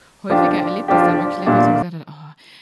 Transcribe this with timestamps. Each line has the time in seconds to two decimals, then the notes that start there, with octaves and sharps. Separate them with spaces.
0.30 F3 D4 G4
0.88 F3 D4 G4
1.46 A#2 G3 D4